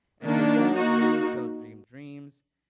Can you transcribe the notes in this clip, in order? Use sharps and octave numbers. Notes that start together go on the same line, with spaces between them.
D#3 A#3 D4
A#3 D#4 F#4